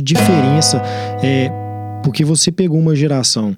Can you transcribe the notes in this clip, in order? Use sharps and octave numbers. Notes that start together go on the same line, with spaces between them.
G#2 B3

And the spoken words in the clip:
diferença? É, porque você pegou uma geração